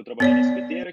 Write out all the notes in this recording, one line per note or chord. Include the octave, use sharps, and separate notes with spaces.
B3 C#5 D5